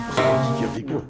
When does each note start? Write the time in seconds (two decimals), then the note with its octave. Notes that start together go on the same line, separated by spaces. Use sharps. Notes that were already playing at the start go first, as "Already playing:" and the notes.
Already playing: A#3
0.09 C#3
0.17 C3
0.24 A#3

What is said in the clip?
On sait pas qui qui a fait quoi.